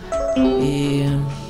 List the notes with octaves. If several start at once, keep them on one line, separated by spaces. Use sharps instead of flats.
E5
C#5
E5
C4
G4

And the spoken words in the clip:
y